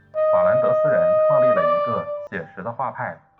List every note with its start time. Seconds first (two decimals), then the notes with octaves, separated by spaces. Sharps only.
0.16 D#5
0.63 D#5
1.56 D5